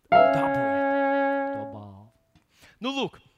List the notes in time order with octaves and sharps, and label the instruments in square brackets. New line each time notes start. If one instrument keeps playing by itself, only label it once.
[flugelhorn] C#4 [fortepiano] E5 F5